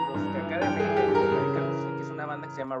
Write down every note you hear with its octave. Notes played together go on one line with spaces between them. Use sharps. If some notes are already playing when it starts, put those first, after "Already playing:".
Already playing: E3 A#5
G2
E3
G2 G5
E3 G#4
G4
G2
A#4
C#3
E3